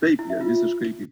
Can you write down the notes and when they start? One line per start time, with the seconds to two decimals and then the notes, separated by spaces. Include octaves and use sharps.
0.19 E4
0.30 E5
0.41 F4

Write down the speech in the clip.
Taip, jie visiškai